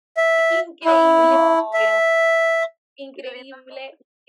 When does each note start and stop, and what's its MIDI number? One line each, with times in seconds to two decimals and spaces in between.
0.17 0.59 76
0.85 1.59 64
1.73 2.63 76